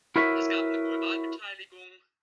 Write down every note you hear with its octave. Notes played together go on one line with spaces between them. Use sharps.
E4 F#4 A#4 B4 C#5 E5